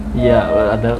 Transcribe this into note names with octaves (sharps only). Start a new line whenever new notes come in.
D#5